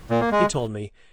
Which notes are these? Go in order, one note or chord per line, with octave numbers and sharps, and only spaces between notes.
A#2
A#3
G#3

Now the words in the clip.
He told me,